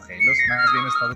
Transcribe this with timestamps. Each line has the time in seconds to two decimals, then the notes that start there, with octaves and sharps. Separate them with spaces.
0.20 C#7
0.29 C7
0.39 A#6
0.48 G#6
0.57 F6
0.67 D#6
0.77 C#6
0.86 D#6
0.95 F6